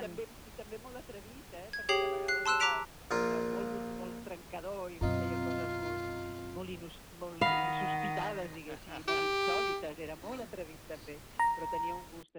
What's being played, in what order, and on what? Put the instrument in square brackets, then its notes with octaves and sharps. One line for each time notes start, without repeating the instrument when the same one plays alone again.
[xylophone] G#6
G4 G#4 C#5 G5 C7 F#7
F#6 C7
A5 C6 E6 F#6 E7
A#5 D6 F#6 B6 D7 F7
[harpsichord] A#1 A#3 D4 F4
[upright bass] F#2 B2 [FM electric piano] C4 D#5 A#5 [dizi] F4
[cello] D#3 D#5 [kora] F5 [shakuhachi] F#5 [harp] B5
[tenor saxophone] G4
[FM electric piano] A#5